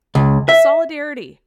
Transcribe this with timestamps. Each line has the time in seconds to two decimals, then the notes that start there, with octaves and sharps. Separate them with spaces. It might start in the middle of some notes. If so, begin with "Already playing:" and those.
0.15 C#2
0.49 E5